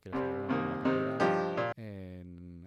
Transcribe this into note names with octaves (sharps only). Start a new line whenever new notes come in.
C2 C3 G3 C4
C2 C3 D#3 A#3
C3 D#3 C4 D#4
G2 F3 D#4 G4
A#2